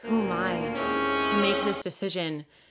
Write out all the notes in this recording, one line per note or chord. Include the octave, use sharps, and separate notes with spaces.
D2 A#2 A#3
D#2 G#3 C4 C#4 E4